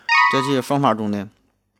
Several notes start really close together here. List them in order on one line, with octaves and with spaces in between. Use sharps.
A#5 D#6 C#6 B5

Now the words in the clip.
在这些方法中呢，